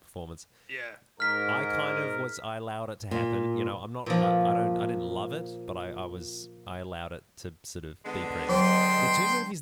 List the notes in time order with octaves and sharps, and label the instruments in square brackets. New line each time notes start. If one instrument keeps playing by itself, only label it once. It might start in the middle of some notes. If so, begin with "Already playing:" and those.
[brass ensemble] G#2 A#4 [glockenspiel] F6 B6
[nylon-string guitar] A#2
[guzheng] A#2 F3
[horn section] D3 G#3 B3
[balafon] F#3 [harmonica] G5 C6